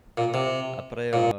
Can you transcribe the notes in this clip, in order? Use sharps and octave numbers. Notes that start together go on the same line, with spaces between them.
A#2
C3
A#2